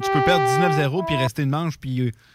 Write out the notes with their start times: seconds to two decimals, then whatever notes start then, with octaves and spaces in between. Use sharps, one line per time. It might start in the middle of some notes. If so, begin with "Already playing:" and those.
Already playing: G4
0.97 E4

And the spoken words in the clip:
Tu peux perdre 19-0 puis rester une manche puis euh,